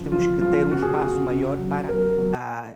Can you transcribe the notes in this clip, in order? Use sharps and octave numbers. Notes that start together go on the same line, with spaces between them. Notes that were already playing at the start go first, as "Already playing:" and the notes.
Already playing: C#3 F3
F3 F4
F3 F4
C#3 F#4
G#4
F#4
C#3
C#3
F#3
F#3 A#4
F#3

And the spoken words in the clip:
temos que ter um espaço maior para ah,